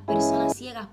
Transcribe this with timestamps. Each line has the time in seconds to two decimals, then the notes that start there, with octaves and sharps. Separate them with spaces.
0.08 E3 G#3 C#4 E4 G#4